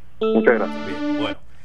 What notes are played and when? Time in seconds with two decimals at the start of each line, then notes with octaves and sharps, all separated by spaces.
0.21 A3 E6
0.52 D4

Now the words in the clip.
Muchas gracias. Bien, bueno.